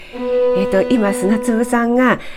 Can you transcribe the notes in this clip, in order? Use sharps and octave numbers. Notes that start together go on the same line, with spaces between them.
B3 B4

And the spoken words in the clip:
えっ、と、今、砂粒さんが、